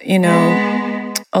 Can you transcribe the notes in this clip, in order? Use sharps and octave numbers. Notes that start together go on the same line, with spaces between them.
G#3 B3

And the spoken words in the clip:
you know a